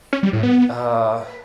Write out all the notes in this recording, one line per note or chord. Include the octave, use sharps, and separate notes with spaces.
C#4
G3
A2
B3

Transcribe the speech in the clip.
Uh,